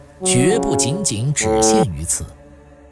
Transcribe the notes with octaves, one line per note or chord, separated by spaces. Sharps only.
F#3
C#3
A2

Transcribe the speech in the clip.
绝不仅仅只限于此。